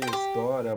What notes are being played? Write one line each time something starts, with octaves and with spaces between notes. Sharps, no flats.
G5
C5
G4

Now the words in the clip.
história,